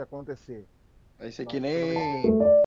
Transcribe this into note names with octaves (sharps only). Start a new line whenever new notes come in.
A5
A3
D5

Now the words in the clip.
acontecer. Vai ser que nem